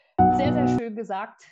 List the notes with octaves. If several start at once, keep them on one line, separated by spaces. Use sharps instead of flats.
B1 F#5
B2